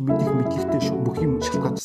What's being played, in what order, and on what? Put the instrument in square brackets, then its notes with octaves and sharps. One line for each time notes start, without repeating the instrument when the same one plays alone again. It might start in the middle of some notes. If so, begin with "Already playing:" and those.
[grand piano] C#3 F#3 A3 E4
G#4
F#2 E4
F#4
E4
C#3 F#3 A3
F#4
D#2 A4
B4
C#3 F#3 A3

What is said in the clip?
мэдэх мэдлэгтэй бүх юм шалтгаалж